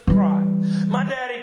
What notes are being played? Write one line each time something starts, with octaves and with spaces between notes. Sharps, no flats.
E3 G3